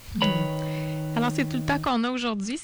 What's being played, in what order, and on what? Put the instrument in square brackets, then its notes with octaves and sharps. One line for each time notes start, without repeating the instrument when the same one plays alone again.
[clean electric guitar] D#3 B4 C#5 B5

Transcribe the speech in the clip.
Hmm. Alors, c'est tout le temps qu'on a aujourd'hui.